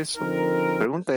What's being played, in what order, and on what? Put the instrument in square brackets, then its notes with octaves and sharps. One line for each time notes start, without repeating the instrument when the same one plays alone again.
[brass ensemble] D3 F3 C4 D#4 A#4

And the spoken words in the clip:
eso. La pregunta